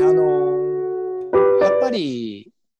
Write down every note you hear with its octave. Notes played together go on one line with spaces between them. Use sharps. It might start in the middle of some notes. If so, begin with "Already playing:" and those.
Already playing: F#4
G4 B4
B4 D5